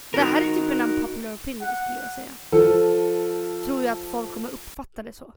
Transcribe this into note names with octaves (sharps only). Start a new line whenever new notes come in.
D#4 F#4 A#4
F#5
F3 A4